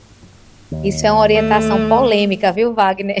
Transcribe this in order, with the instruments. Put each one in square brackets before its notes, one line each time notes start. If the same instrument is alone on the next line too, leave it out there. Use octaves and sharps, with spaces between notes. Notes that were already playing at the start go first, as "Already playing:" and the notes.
[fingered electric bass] D#2
[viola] A3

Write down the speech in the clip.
Isso é uma orientação polêmica, viu, Wagner?